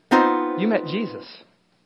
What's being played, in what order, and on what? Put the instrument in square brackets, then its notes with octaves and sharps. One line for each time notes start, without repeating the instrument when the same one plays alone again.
[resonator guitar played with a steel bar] B3 C4 D#4 F4 C5